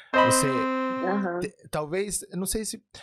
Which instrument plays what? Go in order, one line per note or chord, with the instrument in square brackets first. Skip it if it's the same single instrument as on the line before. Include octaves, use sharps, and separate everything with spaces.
[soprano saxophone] C4 [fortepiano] C5 D#5 B5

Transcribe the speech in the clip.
Você. Uhum. talvez, não sei se.